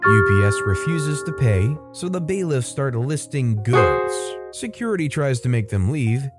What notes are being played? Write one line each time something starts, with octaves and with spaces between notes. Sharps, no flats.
G4 C#6 F6 A6
F#4 G#4 C5